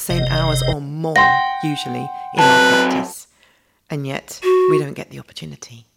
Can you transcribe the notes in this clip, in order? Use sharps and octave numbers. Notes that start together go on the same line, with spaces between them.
F#1 C3 D#5
F#5 G5 C6 A#6
F#3 C4 B4 A5
F#4